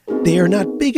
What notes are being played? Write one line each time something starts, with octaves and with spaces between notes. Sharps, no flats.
B3 C4 D#4 F#4 G#4 A#4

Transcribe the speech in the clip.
they are not big